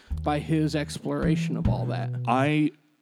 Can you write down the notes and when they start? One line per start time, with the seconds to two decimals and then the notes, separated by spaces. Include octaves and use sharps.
0.10 D#2
1.22 E3
1.65 B2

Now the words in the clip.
by his exploration of all that. I